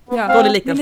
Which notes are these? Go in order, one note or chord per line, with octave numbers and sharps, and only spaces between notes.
B3
C4 F5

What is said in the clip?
Ja. Dålig liknelse.